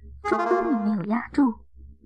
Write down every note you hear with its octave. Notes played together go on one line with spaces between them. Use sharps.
G#4
A3
F4
A#3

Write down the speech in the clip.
终于没有压住。